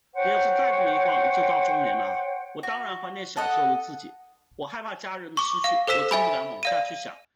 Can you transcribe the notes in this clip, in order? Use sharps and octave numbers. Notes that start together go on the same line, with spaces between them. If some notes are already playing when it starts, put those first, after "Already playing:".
C5 C#5 F#5 G5
F#4
A4 D#5 F#5
C#6 D6
F5
A4 C5 E6 B6 E7
E5 G#5 B5
D5 F5 D#7